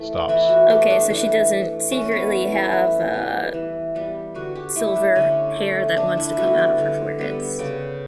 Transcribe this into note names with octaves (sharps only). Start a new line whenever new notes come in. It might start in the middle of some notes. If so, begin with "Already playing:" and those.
Already playing: E3 A3
E3 E4
F#4
A3 G4
D4
E3 D4
A3
E3 C#4
B3
A3
E4
E3
G3 B3
E3
G3 B3
D3 F#4
G4
A3 E4
D4
D3 C#4
A3
D3 D4
E4
G3 B3 F#4
D5
D3
G3 B3
C#3 G5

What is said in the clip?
stops. okay, so she doesn't secretly have uh, silver hair that wants to come out of her foreheads.